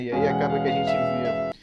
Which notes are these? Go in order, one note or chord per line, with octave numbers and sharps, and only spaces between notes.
E2 B2 G#3 C#4 F5
F#5
F5
F5
E5
E5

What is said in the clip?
E aí acaba que a gente vê